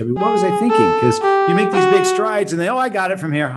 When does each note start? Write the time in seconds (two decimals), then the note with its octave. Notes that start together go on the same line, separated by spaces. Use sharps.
0.18 G#4
0.70 A4
1.22 G4
1.73 F#4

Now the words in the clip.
I mean, what was I thinking? Because you make these big strides and they, oh, I got it from here.